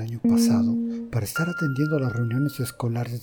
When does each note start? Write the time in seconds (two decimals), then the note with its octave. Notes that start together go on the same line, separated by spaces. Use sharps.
0.24 A#3
1.36 F6